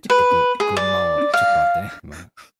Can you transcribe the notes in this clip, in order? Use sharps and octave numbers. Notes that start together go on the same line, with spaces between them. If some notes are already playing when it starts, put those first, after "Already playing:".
B4
G#4
D5
F5